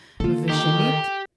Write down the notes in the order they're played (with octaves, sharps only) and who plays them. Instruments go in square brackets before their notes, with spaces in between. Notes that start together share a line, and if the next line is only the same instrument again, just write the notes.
[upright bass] D3 A#3 [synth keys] F4 A4
[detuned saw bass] D#3 [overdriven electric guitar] G4